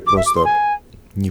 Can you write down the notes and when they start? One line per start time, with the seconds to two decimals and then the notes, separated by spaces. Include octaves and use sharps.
0.07 D6
0.16 E5
0.26 D6
0.35 C6
0.45 G#5